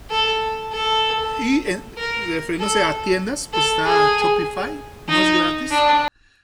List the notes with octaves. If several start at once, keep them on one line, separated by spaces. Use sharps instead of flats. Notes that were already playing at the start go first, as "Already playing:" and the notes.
A4
A4
A#4
A4
A4
G#4
D#4
D4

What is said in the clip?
Y en- refiriéndose a tiendas, pues está Shopify, no es gratis.